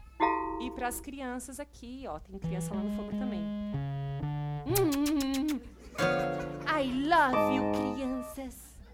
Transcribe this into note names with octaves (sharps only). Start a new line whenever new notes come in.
E4 F#4 G4 A4 F5 A#5
E3
G#3
G#3
C#3
D3
B2
D3 F3 B3 C#5 F5
G#2 D#5 A5 D6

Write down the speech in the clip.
E para as crianças aqui, ó, tem criança lá no fundo também. I love you, crianças.